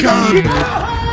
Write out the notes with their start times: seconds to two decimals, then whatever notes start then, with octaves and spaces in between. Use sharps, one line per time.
0.10 G3
0.22 G3
0.34 E3
0.46 D3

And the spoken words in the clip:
gonna.